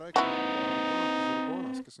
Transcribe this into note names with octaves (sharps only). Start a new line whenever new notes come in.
C4 D#4 E4 F#4 B4 C5